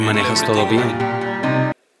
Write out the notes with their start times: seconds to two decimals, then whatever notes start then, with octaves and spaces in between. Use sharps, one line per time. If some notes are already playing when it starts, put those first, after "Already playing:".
Already playing: A2
0.14 A3 A4
0.35 F3
0.57 G3 G4
0.78 A#2
1.00 A#2 G4
1.21 G3
1.43 C3 D#4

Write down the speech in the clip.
manejas todo bien.